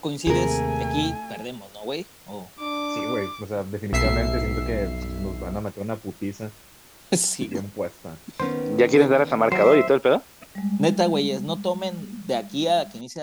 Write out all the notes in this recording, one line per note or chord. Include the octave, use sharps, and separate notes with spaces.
D#2 C3 A3 G#4 A#4 G#5
D4 D6
B1 E5 C7
D#3 B3 C#4 C5
F#3 C5 E5
G3 G#3